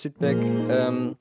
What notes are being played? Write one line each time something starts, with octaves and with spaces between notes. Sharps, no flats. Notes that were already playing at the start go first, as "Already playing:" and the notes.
A#2 F3 A#3 G#4 C5
G#3
D#4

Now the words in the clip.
Feedback. Ähm,